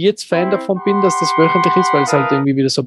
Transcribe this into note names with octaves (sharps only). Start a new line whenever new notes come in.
C4 E4
G4 F#5 B5 C6
E4 A#4 B4 F5 A5 D#6